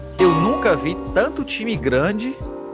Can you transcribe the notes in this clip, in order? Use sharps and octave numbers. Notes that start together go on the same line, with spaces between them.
A#3 C#4 F#4 B4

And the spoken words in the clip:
Eu nunca vi tanto time grande